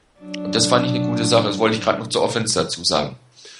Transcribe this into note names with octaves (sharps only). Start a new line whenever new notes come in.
F#3 D4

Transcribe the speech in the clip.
Und das fand ich eine gute Sache. Das wollte ich gerade noch zur Offense dazu sagen.